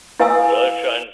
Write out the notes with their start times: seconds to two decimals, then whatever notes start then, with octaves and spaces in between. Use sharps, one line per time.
0.20 E4 B4 F5 G#5 D#6 E6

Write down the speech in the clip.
soll für ein